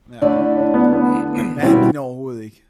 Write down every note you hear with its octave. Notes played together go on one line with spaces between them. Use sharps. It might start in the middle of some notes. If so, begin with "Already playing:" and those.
D3 A3 D4 E4
D4
B3
B3
B2 G3 B3 C4 E4